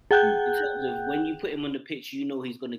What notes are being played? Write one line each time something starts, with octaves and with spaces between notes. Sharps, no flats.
G#4 F#5 G5 F#6 G6